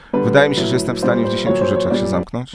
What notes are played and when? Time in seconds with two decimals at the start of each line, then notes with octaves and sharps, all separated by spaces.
0.13 D3 G3 B4
0.57 A2 F#3
1.02 A#2 G3 C5
1.25 C5
1.46 A#2 F#3 C#5
1.61 C5
1.76 C#5
1.90 A#2 G3 D5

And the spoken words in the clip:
wydaje mi się, że jestem w stanie w 10 rzeczach się zamknąć.